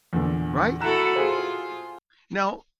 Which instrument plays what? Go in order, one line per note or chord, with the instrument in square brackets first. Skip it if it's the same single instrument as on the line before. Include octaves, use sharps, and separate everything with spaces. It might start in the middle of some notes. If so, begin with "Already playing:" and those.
[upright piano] E2 A#2 D3
[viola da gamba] E4 F#4 A4 [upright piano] A#5 F#6 E7
[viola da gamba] F4 [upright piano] G#4 C5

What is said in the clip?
Right? Now,